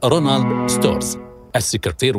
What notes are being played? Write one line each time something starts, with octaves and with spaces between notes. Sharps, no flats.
B2 G#3 B3